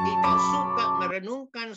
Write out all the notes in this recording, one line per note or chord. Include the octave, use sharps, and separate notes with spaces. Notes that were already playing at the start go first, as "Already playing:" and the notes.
Already playing: F#2 A5 C#6
F#2 B5 D6